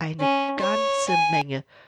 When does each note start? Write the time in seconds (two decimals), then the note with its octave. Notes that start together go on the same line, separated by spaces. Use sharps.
0.20 C#4
0.59 C#5
1.09 G#5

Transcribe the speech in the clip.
eine ganze Menge,